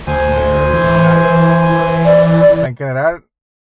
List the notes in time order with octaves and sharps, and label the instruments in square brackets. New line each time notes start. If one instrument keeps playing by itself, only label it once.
[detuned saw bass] D2 [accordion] C5 G#5
[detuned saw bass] E3
[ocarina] D5